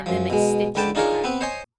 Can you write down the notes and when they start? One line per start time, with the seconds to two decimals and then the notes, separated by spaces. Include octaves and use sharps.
0.06 F#2 F3
0.30 B2 G#3
0.75 C#2 D3 B4 G5 A5 D6
0.95 D4 D#4 F4 G#4 A#4 C#5
1.24 B3 C4 B4
1.41 C5 C#5 D#5 G#5 C6